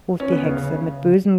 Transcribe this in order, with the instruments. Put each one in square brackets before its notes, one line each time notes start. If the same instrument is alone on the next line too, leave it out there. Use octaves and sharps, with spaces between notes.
[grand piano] C#4
B3
C#3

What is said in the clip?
ruft die Hexe mit bösem